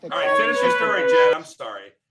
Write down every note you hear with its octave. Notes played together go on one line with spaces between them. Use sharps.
C#5
B4
B4